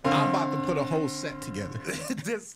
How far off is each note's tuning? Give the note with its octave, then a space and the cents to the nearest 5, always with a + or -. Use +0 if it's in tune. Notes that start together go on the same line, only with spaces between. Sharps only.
D3 +0 C4 +35 F5 -10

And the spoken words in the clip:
I'm about to put a whole set together. this